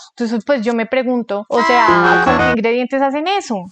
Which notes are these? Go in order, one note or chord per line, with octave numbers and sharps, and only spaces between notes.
E4 B5 C6
F3
F#4 G#4 G5
E2 D4 E4 C#5
E2 D#5 F#5